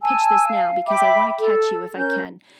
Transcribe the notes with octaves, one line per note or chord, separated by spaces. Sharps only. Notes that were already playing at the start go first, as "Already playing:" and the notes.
G#5 A5 E6
F5
E5 G5 B5 D6
A4
C#4 A#4 G6